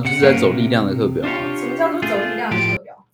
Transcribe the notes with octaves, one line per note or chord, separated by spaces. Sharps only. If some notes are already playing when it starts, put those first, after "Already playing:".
C3 F#5
G2 A#3 C#4 A#4 B4 F5
C3
D4 F4 G4 C#5
A3 F4 G#4
A2 F3 G4